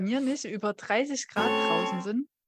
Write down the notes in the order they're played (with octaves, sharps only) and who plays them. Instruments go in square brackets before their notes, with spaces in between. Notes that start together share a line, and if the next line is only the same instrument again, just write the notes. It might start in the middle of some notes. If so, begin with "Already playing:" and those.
[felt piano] A3 F#4 [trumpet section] C4 C#4 [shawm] C#5 [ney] A5